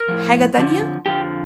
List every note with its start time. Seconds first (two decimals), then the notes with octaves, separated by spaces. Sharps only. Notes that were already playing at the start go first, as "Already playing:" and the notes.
Already playing: A#4
0.08 A2 F3
0.57 F2 D3 F3
1.06 F2 D3 F3 G4